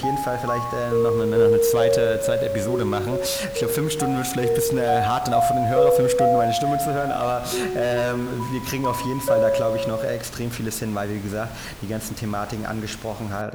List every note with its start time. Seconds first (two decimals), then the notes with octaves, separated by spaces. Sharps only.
0.03 G#5
0.47 C#6
0.91 A#4
1.36 A#4
1.80 C#5
2.23 C#5
2.68 F#4
3.11 C#5
3.55 A#4
4.00 F#5
4.43 A#4
4.88 F#5
5.32 F5
5.76 B4
6.19 F5
6.64 F5
7.08 F#5
7.52 F#4
7.97 B5
8.40 B5
8.84 B5
9.28 C#5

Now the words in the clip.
jeden Fall vielleicht äh, noch, eine, noch eine zweite, zweite Episode machen. Ich glaube, fünf Stunden wird vielleicht ein bisschen äh, hart dann auch von den Hörern, fünf Stunden meine Stimme zu hören, aber ähm, wir kriegen auf jeden Fall da, glaube ich, noch extrem vieles hin, weil, wie gesagt, die ganzen Thematiken angesprochen halt,